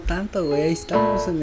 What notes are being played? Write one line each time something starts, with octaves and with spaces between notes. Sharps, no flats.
G#4
A#2 A3 D5 B5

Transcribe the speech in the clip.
tanto, güey. Ahí estamos en